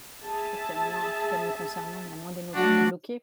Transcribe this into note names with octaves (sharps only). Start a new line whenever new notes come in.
G#4 E5 A5
F#3 A3 D4 F#4